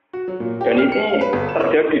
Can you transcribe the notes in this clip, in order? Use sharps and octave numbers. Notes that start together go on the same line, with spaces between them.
F#4
F#3
A#2
G4
F6
C#7
F5
B4
G1
E7
C#5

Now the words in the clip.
Dan ini terjadi